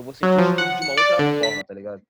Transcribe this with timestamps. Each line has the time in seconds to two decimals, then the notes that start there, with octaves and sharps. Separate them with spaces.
0.23 F#3
0.38 F3
0.58 F#5
0.82 C#7
0.97 D5
1.19 D3
1.43 B6